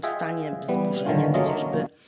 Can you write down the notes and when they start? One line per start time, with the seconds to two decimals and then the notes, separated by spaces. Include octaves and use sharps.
0.03 F4 G#4 D#5 E5 F#5 G5
0.68 E3 G3 B3
1.06 D3 D#3 A3 C#4 F4
1.34 F#3 A3 A#3 C#4 F4 D#5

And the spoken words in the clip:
w stanie wzburzenia, tudzież